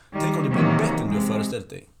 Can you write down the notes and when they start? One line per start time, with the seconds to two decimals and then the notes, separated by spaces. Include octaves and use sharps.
0.12 D#3 G3
0.51 C3 D#3 E3 F#3 A#3 C#4
1.06 C3 G#3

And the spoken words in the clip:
Tänk om det blir bättre än du har föreställt dig.